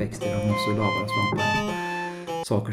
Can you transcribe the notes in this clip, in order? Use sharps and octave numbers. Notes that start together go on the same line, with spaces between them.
F3
C6
C6
C6
G#3 A5
G#3
F3 A5
E3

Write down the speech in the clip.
växter och mossor, lavar och svampar och saker